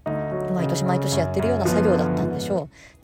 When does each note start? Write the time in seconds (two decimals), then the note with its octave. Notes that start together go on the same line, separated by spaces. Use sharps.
0.06 D2 D#4
0.32 F#3
0.59 C#3
0.86 C#3
1.12 F#2
1.39 F#2
1.65 F3 B3
1.91 D3
2.18 G#2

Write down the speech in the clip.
毎年毎年やってるような作業だったんでしょう。